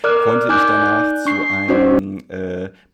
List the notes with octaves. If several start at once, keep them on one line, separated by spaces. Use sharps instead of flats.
A#4 D5 D6 F6 F#6
D#4 D5 G#5 D6 F#6 G6
D4 C#6 C7
C#4 D#4 F#4 C5 D5